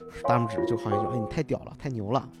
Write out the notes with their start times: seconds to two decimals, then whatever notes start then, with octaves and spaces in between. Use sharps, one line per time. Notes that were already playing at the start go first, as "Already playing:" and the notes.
Already playing: A#4
0.24 C#5 F5 G#5 C6
0.58 F4
0.91 G#4 C5 G5 C#6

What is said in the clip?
大拇指就好像就哎你太屌了，太牛了。